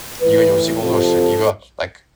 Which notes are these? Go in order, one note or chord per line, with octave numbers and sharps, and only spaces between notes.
A2 E3 B4
F2 C3 F3 A4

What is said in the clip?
一个游戏工作室，一个 like